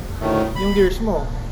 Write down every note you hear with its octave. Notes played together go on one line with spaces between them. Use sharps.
D2 A2 D#3 A3
B5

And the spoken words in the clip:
yung gears mo,